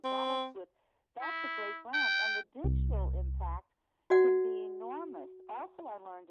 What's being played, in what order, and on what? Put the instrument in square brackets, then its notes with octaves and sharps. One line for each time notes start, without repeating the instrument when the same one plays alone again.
[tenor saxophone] C4
[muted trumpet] E4
G5
[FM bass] C2
[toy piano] F#4 D5 F#5